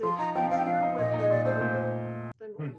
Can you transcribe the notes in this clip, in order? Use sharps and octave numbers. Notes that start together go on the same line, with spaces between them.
F3 C6
D#4 A#5
F3 G5
C4 F5
G5
F3 F5
D#4
A#2 D#5
D#4
D#5
A#2 D5
A3 C5
A#2